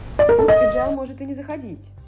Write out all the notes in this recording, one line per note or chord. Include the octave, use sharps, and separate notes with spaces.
D5
A#4
A4
D#5